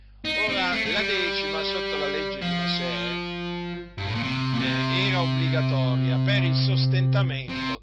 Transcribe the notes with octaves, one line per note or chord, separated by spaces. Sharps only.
D#4
C4
A3
A3
G3
F3
G2
A2
A#2
C3
A#2
C3
C3